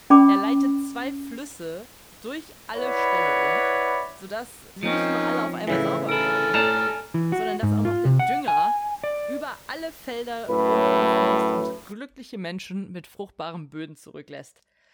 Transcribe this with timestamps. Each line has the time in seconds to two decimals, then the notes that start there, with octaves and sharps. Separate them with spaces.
0.10 C#4 D5 G5 B5 D6
2.76 E4 B4 C#5 D5 F#5 B5
4.83 D#3 F3 C4 C#4 D#4
5.67 A2 C#3 E3 E4
6.09 E4 A4 A#4 G#5 F6
6.54 A2 D5 A5 A#5
7.14 E3
7.32 F#4
7.63 G#2
7.85 F4
8.05 C3
8.19 F#5
8.48 G#5
9.04 D5
10.49 F#2 A2 B4